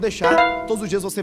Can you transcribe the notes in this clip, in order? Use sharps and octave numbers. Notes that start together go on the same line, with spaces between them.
B4
E4
F5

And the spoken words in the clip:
deixar, todos os dias você